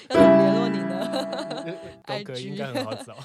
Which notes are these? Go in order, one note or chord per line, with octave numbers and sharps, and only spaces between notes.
C#3 G3 E4